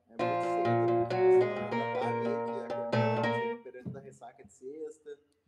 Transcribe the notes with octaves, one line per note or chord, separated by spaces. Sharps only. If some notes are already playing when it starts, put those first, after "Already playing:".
A#2 F3 F4
A#2
A#2
A#2
A#2 F#3 F#4
A#2
G#3 G#4
A#2
A#3 A#4
A#2
B4
A#2 A#3 A#4
A#2
A#2
A#2
A#2 A3 A4
A#2
A#3 A#4